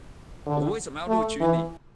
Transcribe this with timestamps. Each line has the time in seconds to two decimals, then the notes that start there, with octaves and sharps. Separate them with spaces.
0.46 D3
1.08 A3
1.40 E3